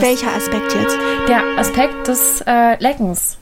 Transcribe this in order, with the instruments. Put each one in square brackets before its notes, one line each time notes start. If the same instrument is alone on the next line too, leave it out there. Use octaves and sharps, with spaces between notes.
[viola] C#4 A#4